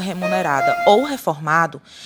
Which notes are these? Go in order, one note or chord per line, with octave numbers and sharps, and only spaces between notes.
D#5
F5